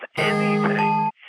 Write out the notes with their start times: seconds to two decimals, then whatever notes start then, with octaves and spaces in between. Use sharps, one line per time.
0.18 D#3 F3 G#3 G#4
0.79 A5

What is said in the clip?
anything.